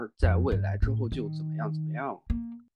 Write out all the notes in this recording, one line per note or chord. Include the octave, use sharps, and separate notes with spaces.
F2
G2
A2
D#3
A#3